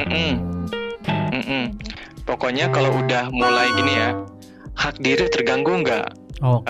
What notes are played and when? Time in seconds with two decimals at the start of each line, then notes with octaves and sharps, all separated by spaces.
0.06 F2
0.73 A#4
1.08 D#3 F#3 G3 E5 G#5 A5
2.61 C3
3.41 F#4 C#6 F#6
3.72 G2
5.07 A#4